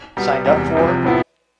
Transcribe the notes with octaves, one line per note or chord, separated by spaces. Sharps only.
C2 B2 G3 B3
E1 E2 C3 G3
C2 C3 F3
A2 F3 B3 E4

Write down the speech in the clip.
signed up for.